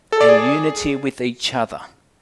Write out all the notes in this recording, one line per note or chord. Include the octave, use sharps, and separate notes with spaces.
A4
D5
G#4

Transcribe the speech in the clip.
and unity with each other.